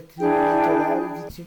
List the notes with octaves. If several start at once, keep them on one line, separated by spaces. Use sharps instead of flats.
D4 E4 G#4 G5